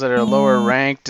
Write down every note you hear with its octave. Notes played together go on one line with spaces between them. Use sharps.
A3
G#3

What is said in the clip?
that are lower ranked